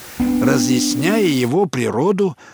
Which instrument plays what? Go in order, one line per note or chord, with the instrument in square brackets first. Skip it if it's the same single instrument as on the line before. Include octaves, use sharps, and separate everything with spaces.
[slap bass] B3 D4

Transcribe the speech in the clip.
Разъясняя его природу,